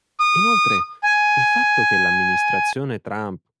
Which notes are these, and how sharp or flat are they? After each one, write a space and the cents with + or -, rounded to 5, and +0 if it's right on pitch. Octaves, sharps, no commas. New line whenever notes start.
D#6 -25
G#5 +10